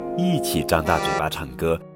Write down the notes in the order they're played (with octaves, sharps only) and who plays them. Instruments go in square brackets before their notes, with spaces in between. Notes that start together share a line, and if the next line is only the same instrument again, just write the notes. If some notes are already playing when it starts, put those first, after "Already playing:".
Already playing: [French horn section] G#3 C4 F4
[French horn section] C3 F3 G#3 [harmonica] G3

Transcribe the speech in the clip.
一起张大嘴巴唱歌，